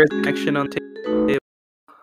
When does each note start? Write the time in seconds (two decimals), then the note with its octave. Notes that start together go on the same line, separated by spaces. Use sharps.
0.10 G#3 C#4 F#4 G#4
0.25 F#4
0.37 G#4
0.96 A4
1.04 A3 D#4 F#4 B4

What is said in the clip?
a connection on table."